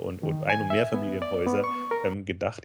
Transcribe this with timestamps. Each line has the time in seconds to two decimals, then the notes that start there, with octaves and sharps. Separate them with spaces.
0.23 D#3
0.50 G#5
0.70 E5
0.94 B3
1.22 D5
1.47 B3
1.64 C#6
1.91 A#4